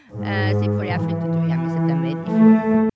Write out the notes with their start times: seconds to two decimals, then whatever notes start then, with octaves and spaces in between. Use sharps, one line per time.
0.12 G#2
0.98 E3
2.28 A3